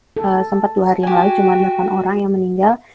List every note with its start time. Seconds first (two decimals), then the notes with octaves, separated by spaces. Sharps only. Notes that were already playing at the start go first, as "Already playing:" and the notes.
0.17 A4
1.03 F#4 G4 G#5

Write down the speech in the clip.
Eh, sempat dua hari yang lalu cuma 8 orang yang meninggal